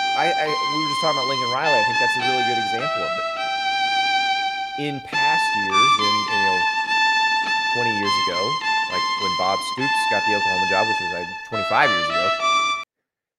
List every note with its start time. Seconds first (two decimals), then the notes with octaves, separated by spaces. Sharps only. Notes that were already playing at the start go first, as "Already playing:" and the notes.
Already playing: G5
0.48 C6
1.64 A5
1.93 A5
2.22 G5
2.81 E5
3.39 G5
5.13 A5
5.72 D6
6.01 C6
6.30 A5
6.88 A5
7.46 A5
8.05 C6
8.34 C6
8.63 A5
8.92 C6
9.21 C6
9.80 A5
11.53 E5
11.83 D5
12.12 E5
12.42 D6